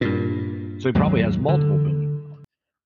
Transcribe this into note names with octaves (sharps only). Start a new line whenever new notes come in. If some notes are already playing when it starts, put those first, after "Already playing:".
G2 A#2
D#2 G#2 F#3 G#3
D3